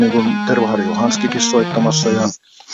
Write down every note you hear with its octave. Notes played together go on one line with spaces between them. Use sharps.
B3
A#3
A3
G#3
A3
G#3
B3
A#3
F3
D3
D#3
G3